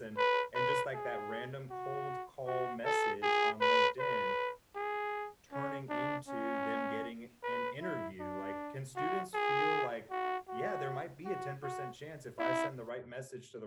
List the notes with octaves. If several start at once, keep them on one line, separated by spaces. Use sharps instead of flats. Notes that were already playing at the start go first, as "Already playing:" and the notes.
B4
B4
G#4
F#4
F#4
A4
G#4
B4
B4
G#4
C#4
D4
C#4
B4
E4
D4
F#4
G#4
F#4
F#4
F#4
F#4
E4